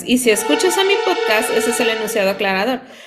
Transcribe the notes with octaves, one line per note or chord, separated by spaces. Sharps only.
A4 A#4 F#5 A5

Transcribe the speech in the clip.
Y si escuchas a mi podcast, ese es el enunciado aclarador.